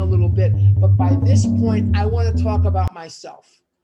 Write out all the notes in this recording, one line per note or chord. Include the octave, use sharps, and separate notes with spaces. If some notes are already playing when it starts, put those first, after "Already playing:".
Already playing: F2 C4
G#2
G#2
G2
G2
G2 C4
C#4
G2 C#4
A3
G2 A#3
G2
F2
F2
F2 B3
F2